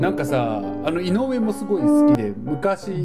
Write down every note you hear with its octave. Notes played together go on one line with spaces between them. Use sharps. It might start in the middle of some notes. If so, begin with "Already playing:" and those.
Already playing: B2 G#3 B3 D4
C#4
F#3 B3 D4